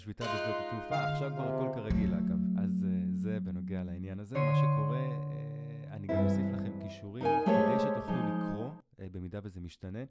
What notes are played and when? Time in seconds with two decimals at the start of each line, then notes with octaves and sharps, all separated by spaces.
0.21 G#3 D#4 F4 F#6
0.91 D3 F5
1.37 C3
1.90 F#3 A3
4.34 D3 C#5 C6 D#7
6.09 G2 E3 G#3 C4 E4
7.21 D#4 A#4 G#5
7.46 G#3 A3 G4 G#4 C5 C#5
8.08 F3 G#3 D#4